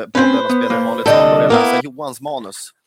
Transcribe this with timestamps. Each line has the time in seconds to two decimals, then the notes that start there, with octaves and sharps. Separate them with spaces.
0.15 C4 C#4 B4 C5
0.50 B3
0.70 A#3
1.06 C2 D3 A4 D5 D#5 G5
1.50 A#3 B3 E4 A#4